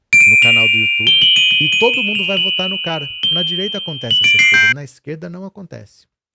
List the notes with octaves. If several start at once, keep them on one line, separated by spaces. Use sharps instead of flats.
D7
D#7
F7
G7
F#7
D#7
D#7
D#7
E7
F7
F#7
G7
F#7
D7
C7
G6